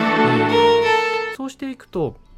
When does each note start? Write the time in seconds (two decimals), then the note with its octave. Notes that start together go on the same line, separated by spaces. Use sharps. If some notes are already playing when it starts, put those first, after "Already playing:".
Already playing: E3 A3 D4 F#4 A4
0.49 A#4
0.84 A4